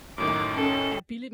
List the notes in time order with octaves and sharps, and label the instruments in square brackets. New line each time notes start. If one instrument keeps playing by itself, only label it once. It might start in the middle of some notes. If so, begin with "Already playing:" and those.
[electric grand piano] F#2 A2 D#3 [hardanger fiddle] D6
[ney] C#4 [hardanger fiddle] A4